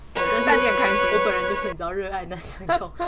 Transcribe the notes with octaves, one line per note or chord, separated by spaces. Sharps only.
B4 C#5